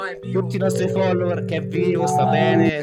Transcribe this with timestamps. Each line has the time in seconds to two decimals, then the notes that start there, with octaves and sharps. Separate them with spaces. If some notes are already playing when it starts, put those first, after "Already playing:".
Already playing: G4 B4
0.23 B2 F#3
0.60 A2 F#3 A4 C#5
0.73 G4 B4
0.86 A4 C#5
0.98 A2 F#3 G4 B4
1.35 C#3 F#3
1.73 C#3 F#3 F#4 A4
1.99 F#5 A5
2.11 B2 G3 F#5 A5
2.24 E5 G5
2.39 F#4
2.50 B2 G3 E4 G4